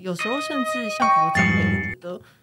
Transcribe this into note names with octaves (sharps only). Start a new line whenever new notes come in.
D#5
G5 C#6
F2 G#2 G3 A6 C7 C#7